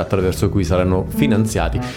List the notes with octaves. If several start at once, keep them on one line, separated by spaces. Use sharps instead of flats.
D#1
A3
A#1
B2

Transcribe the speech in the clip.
attraverso cui saranno finanziati